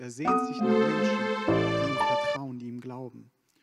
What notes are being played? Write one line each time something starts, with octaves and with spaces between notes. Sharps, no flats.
B3 C4 A4 F#5 D#6
G#3 A3 F#4 A4 C5
G#3
A1 G4 D5 D#5
A5 D6